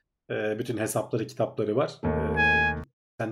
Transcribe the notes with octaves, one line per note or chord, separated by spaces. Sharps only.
D#2 D#3 A3
G#5